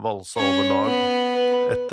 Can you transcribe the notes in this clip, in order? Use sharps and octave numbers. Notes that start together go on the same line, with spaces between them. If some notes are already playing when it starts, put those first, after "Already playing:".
C#4 C#5
B3
B4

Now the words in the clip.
valsa over lag ett